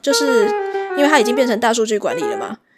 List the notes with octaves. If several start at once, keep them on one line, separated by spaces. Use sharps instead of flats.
A#4
A#4
G#4
G4
G4
F#4
G4
G#4
A#4
B4
G#4
G4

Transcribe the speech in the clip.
就是因为它已经变成大数据管理了嘛。